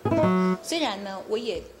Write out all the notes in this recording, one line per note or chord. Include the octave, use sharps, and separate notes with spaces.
G#4
E4
D#4
F#3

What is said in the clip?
好，虽然呢，我也